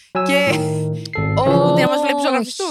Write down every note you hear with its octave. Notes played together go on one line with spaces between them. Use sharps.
F#3 G#5 E6
A2 D#3
G#1 A4 C7
C#3 E3 F3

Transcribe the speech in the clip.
και. Ούτε να μας βλέπεις ζωγραφιστούς.